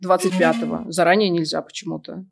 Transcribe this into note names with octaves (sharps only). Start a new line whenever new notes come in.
F#4
F#3
B3
A#3